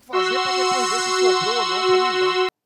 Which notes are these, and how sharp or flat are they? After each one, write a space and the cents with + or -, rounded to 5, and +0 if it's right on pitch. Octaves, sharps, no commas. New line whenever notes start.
F#4 +0 C6 +0 E6 +0